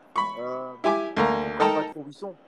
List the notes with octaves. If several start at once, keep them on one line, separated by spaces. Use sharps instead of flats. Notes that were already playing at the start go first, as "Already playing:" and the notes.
B5 C#6
E4 G4 G#5 D6
D2 A#3 A#5
D#4 A4 A#4 G5 A5 A#5